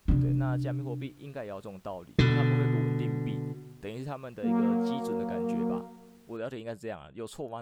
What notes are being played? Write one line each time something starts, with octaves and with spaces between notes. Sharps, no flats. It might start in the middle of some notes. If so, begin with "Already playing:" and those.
C3 D4
B2 D3
F#3 A#3